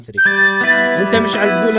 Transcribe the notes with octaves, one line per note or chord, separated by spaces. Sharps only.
G6
G3 A6
B3 E4 B4
G3
B3 E4 B4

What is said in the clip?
3 أنت مشعل تقول